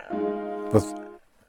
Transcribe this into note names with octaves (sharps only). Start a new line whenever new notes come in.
G#3 D#4 F4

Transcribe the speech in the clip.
with